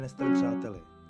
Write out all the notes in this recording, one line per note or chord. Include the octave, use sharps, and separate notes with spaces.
F#3 C#4